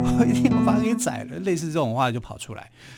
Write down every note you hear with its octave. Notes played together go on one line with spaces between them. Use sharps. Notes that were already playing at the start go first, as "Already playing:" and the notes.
Already playing: E2 B2
A3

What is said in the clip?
我 一定要把他给宰了，类似这种话就跑出来。